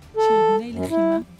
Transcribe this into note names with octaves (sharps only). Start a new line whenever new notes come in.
A4
F#2
E4